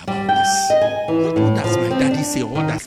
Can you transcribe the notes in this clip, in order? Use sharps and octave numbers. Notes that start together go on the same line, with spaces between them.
G3
G5
D#5
G#5
E3
A2
F3
C4
D4
D#3